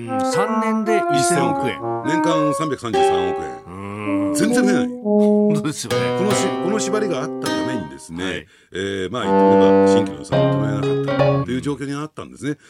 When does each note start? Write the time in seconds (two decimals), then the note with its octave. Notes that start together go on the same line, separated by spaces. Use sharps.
0.06 C4
0.32 B4
0.45 A3
0.87 F4
1.00 F4
1.35 C#4
1.79 A#2
2.04 D#4
2.30 C#5
2.93 G4 C#5 E5 G#5
4.06 D4
4.50 B3
5.05 G#3
5.90 B2
6.30 C3
7.46 D#4
9.20 G2
10.32 C#3 F3 C4 D#5
10.83 G#4
11.08 C4 C#4
11.19 C#3 C#5 D5 G#5